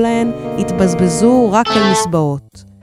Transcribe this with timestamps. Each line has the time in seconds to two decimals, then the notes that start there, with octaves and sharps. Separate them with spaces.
0.07 B2 D3 D#5
0.45 A#3
1.67 D3 A3 C4 A4 G#5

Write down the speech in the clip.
להן התבזבזו רק על מסבעות.